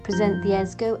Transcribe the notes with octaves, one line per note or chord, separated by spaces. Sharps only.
F#2 F3 A#5 G6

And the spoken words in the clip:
present the ESGO